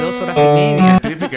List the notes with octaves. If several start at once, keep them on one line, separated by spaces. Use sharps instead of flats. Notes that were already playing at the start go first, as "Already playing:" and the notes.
Already playing: B3
D3
F#3